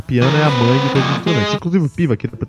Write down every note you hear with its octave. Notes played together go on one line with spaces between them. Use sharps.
E3 A#4
C4 B4
F2 A#2
G#3